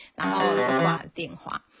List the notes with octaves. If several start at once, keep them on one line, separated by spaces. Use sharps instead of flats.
F#2
G2
B2
C3
E3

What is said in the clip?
然后就挂了电话。”